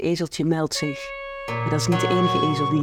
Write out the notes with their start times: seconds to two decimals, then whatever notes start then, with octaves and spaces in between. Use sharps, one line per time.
0.74 C#5
1.48 A#2
1.92 F#3 C#6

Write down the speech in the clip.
ezeltje, meldt zich. Maar dat is niet de enige ezel die